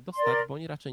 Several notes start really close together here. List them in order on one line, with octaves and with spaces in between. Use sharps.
C6 D5 A#4